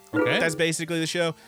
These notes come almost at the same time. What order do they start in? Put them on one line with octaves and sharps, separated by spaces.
D#4 B4 F4 G#4